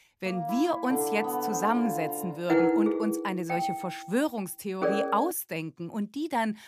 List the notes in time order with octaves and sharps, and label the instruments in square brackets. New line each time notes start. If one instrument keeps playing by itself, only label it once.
[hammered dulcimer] A#3
E4
D3
B3
C5
F4
A#5
[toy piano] D#4 E4 A#4 B4 F#5 G#5
G#4
G5
C#4 G#4 A#4 C#5 D5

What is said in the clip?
Wenn wir uns jetzt zusammensetzen würden und uns eine solche Verschwörungstheorie ausdenken und die dann